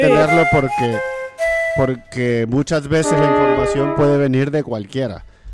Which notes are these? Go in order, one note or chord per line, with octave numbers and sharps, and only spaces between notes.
G#4
F5
G#5
C5
E5
D4 G#4 D#5
E4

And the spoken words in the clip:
tenerlo porque porque muchas veces la información puede venir de cualquiera